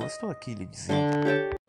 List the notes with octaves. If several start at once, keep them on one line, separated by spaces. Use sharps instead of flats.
D#5
D3 C6 D6
G4 C#5 G5 A5